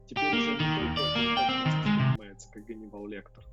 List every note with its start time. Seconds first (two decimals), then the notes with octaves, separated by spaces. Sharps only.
0.17 G4
0.33 A#3
0.60 D#3
0.80 D#2
0.97 D5
1.15 A#3
1.37 G5
1.49 C4
1.66 D#3
1.86 G#3
2.00 C3